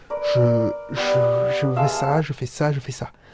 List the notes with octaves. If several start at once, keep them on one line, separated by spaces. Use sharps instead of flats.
A#4 B4 D5
G3 B3 G4
G#3 A4 E5 F5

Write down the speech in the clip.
je, je, je fais ça, je fais ça, je fais ça.